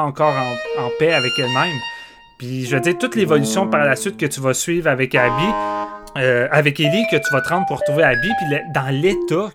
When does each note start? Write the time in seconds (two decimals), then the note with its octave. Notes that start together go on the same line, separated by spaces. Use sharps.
0.22 D#5
0.67 A#4
1.10 F6
1.45 A#5
2.68 F4
3.22 A2 A3
5.15 G#3 D#4
6.84 E5
7.04 D7
7.25 F#6
7.57 G5
7.81 D5
8.13 G#6
8.30 G5
9.12 F4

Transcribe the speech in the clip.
encore en, en paix avec elle-même. Puis je veux dire, toute l'évolution par la suite que tu vas suivre avec Abby, euh, avec Ellie, que tu vas te rendre pour retrouver Abby, puis le- dans l'état